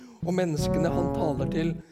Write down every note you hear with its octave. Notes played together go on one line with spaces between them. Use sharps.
E3
F1 B1 D3 F#3 A3
D1 E2 A#2 C#3
E1 E2 C#3 E3 G3